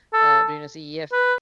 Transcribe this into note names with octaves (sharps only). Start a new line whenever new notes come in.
A4
B4